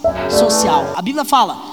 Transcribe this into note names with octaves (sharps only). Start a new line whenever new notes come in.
F#2 E5
C#3
A3 D5
E3
F#2
C#3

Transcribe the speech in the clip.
social. A Bíblia fala: